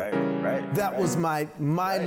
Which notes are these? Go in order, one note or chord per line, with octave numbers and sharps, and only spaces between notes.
C#3 E3 G3 C#4 A#4
A#2 F#3 B3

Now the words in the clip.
Right, right, That right. was my my Right.